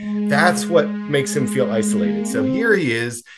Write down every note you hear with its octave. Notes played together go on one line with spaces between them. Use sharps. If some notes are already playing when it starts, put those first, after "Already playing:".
Already playing: G#3
G#3
G#3
A#3
C4